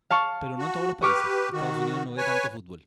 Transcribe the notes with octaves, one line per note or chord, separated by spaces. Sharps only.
F5 A5 C#6
F#4
G4 B4 C#6 D6 F6
D#3 F#4
B4 C#5 G#5